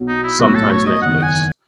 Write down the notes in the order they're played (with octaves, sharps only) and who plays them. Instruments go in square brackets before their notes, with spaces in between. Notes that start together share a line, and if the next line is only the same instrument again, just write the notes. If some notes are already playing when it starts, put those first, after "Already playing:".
Already playing: [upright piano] B1 B2 F#3
[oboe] D#4
E4
[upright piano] B1 A2 F#3 [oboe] F#4
[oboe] A4
C#5
D#5
[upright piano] F#1 E2 D#3 [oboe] F#5
[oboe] G#5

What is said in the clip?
sometimes Netflix.